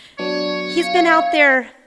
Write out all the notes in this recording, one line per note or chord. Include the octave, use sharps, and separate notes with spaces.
F#3 B3 D4 C#5
F5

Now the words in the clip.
He's been out there